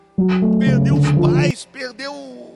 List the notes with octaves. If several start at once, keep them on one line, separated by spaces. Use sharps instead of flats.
F#3
A3
C#3
D3
F3